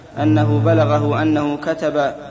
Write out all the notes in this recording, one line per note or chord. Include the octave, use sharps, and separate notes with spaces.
A2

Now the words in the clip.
أنه بلغه أنه كتب